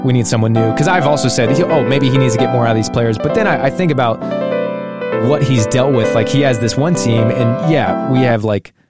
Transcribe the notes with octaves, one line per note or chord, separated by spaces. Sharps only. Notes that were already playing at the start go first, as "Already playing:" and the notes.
Already playing: F#3 B3 D4 G5
E3 A3 C4 E5 G5
F#5
C5 E5
D5
B2 G3 C4 E4 A4 C5
C5
B4
A4
B4
B4
A4 C5
F#3 B3 D4 E5 G5
D5
F#3 B3 E4 C5 E5
C3 F#3 A3 D4 E5
D5
C5
B4 D5
B4
B4
B2 A3 E4 A4 C5
B4 D5
C5
D3 A3 C4 B4 D5
C3 G3 D4 B4 D5
D5
C5 E5
C5 E5
D5 F#5
F#3 A3 C4 E4 E5 G5
E5 G5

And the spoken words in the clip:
We need someone new. Because I've also said, oh, maybe he needs to get more out of these players. But then I, I think about what he's dealt with. Like he has this one team, and yeah, we have like